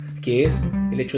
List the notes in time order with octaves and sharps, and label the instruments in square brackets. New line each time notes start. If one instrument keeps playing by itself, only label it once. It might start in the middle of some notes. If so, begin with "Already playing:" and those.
Already playing: [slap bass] D3
C2 C3 F3
G3
F3
G3